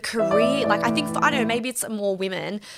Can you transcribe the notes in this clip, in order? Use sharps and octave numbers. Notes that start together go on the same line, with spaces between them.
E3 E5
D5
A2 E5
E3 D5
A2
E3
A2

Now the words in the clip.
career. Like, I think, for, I don't know, maybe it's more women,